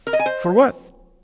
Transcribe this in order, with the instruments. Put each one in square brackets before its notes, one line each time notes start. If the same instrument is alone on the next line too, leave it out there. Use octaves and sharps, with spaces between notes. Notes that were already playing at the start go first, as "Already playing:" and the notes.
[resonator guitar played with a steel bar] A#4
D#5
G#5
C5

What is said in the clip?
For what?